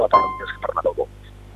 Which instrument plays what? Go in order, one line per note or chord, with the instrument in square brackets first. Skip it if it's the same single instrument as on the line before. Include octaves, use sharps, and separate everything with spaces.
[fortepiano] C6